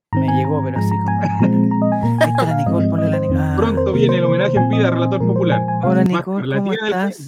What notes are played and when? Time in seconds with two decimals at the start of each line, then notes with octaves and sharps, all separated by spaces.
0.13 G#2 D#3 C4 A#5
0.28 G#5
0.45 A#5
0.76 G#2 F3 G#3 A#5
0.91 A#5
1.08 G#5
1.23 G#5
1.39 A#2 F3 G#3 C4 A#5
1.71 A#5
1.82 D#5
1.92 G#5
2.03 A#2 A#3 A#5
2.18 G#5
2.35 G#5
2.51 F5
2.66 G#2 F3 G#3 C4 D#5
2.98 D#5
3.13 C5
3.30 F2 D#3 C4
3.62 A#4
3.77 C5
3.93 C3 D#3 A#3 A#4
4.09 C5
4.25 C5
4.41 C5
4.56 A#2 F3 C4 G#5
4.73 D#5
4.89 C5
5.20 A#2 F3 G#3 A#4
5.36 C5
5.52 G#5
5.68 G#5
5.83 C3 G#3 C4 F5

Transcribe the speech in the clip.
me llegó, pero así como en, el. Ahí está la Nicole, ponle la Nicole. Ah, Pronto viene el homenaje en vida al relator popular. hola a Nicole, la ¿cómo tía, del, estás?